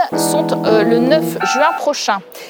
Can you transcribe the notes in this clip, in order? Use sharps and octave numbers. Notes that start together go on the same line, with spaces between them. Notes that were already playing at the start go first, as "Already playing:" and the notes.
E3 G#3 B3 D4 D#4
E3 F3 A#3
F#5 G5 A5 E6 F6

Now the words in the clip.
sont euh, le 9 juin prochain.